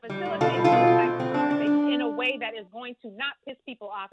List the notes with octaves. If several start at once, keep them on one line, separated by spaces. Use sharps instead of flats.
G3
A2
B2 F4 A4
G3
F4 A4
B2
C4
B2
C4
D4
D4
D4